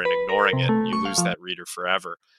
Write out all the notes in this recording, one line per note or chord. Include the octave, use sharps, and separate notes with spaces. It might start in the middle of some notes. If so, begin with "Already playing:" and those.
B4
A#4
C3
A3
C#6
F5
F3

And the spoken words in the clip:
and ignoring it and you lose that reader forever